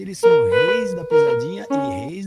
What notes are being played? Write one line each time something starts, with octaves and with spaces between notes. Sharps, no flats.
A#4
B4
A#4
C#4